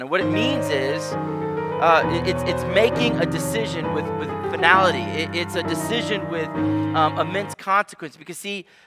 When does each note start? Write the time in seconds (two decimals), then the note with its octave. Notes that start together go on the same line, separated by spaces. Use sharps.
0.21 G#2 D#3 C5
0.33 D#5
0.42 D5
0.51 C#5
0.65 D5
0.89 C5
1.11 F#2 D#3 G#4
1.27 A4
1.41 A4
1.57 A#4
1.72 B4
1.87 A#4
2.02 E2 B2 B4
2.13 C5
2.24 C#5
2.35 C#5
2.47 C5
2.61 C#5
2.70 D5
2.92 F2 C3 D#3 D5
3.38 C#5
3.83 G2 E3 B4
4.05 A4
4.29 G#4
4.43 G4
4.58 F#4
4.73 G2 E3 F4
5.54 F4
5.65 F#2 D#3 E4
5.80 D#4
5.95 D4
6.55 G#2 D#3 C#4